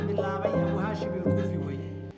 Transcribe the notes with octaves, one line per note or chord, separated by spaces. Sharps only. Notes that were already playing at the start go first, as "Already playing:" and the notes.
Already playing: G2 E3 G#3
C#5
C#5
F2 E3 G#3 C5
C5
G2 E3 G3 C5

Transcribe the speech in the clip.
bilaabay abu hashim ilkuufi weeye.